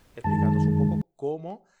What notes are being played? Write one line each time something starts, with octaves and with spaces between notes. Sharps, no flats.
F#2 D#3 G#3 A5